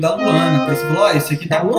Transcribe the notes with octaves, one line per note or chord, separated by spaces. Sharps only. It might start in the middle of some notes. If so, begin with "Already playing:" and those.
C4 D#5
F4 A#4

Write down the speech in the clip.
da Luana. Aí você falou, ó, oh, esse aqui tá da pronto.